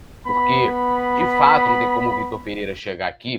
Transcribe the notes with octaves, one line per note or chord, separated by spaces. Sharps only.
B3 B5